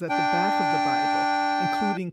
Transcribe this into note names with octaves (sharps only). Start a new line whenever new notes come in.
D4 G5